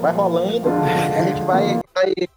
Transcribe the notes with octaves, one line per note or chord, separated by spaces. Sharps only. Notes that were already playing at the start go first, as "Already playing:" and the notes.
Already playing: A#2 F3 A#3 F4
F2 D3 G#3 D4 F4
F2 D#3 A#3 F4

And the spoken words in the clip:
Vai rolando, a gente vai, vai